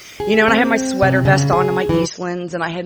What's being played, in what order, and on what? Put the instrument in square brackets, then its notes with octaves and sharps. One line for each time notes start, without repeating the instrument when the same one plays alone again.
[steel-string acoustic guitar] G#4
C4
C3
C#3
G#4
E3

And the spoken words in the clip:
You know, and I had my sweater vest on and my Eastlands and I had